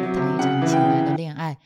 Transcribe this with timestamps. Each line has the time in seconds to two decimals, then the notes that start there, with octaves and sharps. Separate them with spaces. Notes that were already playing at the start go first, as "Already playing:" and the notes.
Already playing: C3 F#3
0.17 C3
0.39 C#3 F#5
0.62 E3
0.73 G5
0.84 C#3